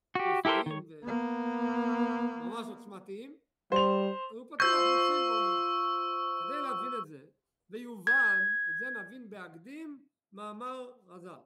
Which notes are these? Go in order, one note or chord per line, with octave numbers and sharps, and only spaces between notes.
F#4 G4
E4 G4 A4 A#4 C5
D#3 C#5
A#3 B3
G3 C5 F7
F4 C5 C#6 E6 G6
G#6